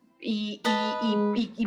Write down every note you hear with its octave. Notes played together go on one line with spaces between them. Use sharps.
B4 D#5 A5
G#3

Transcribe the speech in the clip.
y, y,